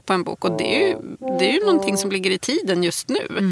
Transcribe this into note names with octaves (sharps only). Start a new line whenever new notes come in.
A2
C4
G3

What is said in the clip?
på en bok. Och det är ju, det är ju någonting som ligger i tiden just nu.